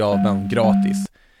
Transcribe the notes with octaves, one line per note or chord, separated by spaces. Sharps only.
G3
G3